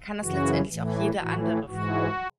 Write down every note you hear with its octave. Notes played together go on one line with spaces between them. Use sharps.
F#2 C#3 E3 F#4
A2 E3
A2 E3 F#4
G#2 E3 F#4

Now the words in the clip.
kann das letztendlich auch jede andere Frau.